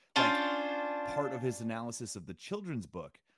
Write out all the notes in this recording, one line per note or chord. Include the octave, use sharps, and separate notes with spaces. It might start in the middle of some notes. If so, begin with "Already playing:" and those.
C#4 D4 F4 C5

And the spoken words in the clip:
like part of his analysis of the children's book.